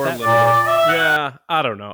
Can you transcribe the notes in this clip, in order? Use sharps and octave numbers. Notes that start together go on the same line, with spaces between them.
A#2 D5
D5
E5
E5
F#5
F#5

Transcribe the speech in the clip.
or that limited? Yeah, I don't know.